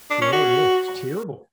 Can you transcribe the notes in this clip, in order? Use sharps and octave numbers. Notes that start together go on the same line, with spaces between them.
D4
C#4
F#4